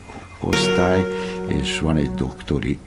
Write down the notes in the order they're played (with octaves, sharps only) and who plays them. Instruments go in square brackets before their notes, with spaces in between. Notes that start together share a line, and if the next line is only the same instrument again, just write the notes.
[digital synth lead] F#3 [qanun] A#4